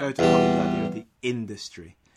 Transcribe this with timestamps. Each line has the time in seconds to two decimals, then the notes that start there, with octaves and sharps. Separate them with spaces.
0.19 E2 G3